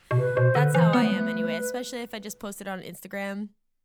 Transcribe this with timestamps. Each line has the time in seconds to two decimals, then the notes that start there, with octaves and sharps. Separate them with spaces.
0.11 B2
0.18 C3 B4
0.36 B2 C5
0.55 D3 B4
0.75 E3 C5
0.93 B3 B4
1.02 A3
1.11 G3
1.19 A3